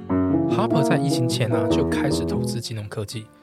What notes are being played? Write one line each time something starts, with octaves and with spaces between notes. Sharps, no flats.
F#2
C#3 E3
A#2
A#3 E4
C#3
E3 B3
B2
A#3 E4 B4
E2
D#3 A#3
E2
B2 G#3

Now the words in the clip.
？Hopper 在疫情前啊就开始投资金融科技，